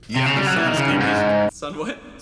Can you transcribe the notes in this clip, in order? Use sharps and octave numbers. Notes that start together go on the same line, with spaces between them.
C3
C#3
G3
F#3
E3
D#3
C#3
G2
G#2